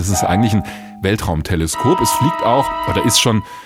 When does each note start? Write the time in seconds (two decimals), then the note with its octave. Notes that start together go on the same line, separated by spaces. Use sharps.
0.11 G#2 D#5 F#5 G5
1.73 D#4 E5 A#5 B5